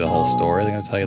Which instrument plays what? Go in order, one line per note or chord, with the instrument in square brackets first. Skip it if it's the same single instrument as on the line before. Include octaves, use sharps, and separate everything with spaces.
[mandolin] G#4